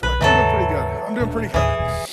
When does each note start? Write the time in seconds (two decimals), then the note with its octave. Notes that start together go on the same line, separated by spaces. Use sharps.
0.03 B1 B4
0.21 D#2 G#2 C#3 E3 F#3 A4
1.20 D#1 B2 D4
1.54 D#2 A2 E3 G#4
1.79 D#1 F#2 B2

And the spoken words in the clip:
You're like, I'm doing pretty good. I'm doing pretty good.